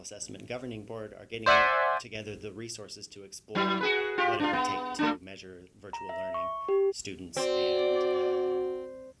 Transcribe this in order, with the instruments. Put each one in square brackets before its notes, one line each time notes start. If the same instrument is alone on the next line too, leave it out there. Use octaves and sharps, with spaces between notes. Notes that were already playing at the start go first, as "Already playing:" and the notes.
[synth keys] C5 D5 E5 F#5 G#5
[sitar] F#3 E4
F#4 G#4 B4
F4 G4
D4 F4
B3
A3 D4
[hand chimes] A#5
E5
C#6
G4
[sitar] C4 [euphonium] F#4 [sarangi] D5